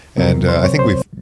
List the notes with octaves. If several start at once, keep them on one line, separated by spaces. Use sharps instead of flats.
C#2 C3 F#3 C4 A#4
C5
C#5
C5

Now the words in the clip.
and uh, I think we've